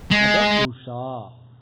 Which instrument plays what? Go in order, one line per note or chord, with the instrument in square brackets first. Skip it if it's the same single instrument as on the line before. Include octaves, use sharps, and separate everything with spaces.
[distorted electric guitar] G#3